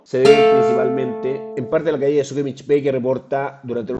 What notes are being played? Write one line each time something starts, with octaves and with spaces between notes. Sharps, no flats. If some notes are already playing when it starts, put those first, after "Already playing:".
A3 A4 F5 D6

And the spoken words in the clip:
se deben principalmente en parte a la caída de Sokimich Pay que reporta durante los